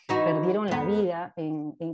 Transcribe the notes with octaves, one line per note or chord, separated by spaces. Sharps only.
E3 D#4 F#4
F2 B3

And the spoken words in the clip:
perdieron la vida en,